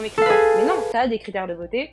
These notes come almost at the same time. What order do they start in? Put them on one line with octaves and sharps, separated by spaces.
A4 F5 B4 G#4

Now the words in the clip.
mes critères. Mais non, t'as des critères de beauté.